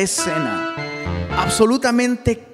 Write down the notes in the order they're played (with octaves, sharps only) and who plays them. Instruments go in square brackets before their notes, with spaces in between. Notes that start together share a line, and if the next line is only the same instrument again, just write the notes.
[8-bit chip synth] E4 E6 F#6
D3 C7
F2
D2 A4 F5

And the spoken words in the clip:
escena, absolutamente